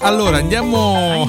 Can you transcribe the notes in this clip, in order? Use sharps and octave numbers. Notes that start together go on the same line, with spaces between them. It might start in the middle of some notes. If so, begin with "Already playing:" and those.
C4 D4 F4
G1 D#2 D#3 E3 D4 E4
D4 G#4
G2 B4
F5 A5 G6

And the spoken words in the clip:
Allora andiamo.